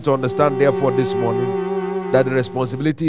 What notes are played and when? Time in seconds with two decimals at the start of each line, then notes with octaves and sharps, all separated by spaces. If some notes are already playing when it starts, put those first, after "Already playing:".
0.13 F#3 G4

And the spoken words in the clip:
to understand, therefore, this morning that the responsibility